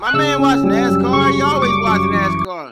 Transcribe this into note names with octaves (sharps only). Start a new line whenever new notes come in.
F#6
C#3 E6
C#4
G3
F#2
C#3 C#6
C#4
G3 D6
F#2
E3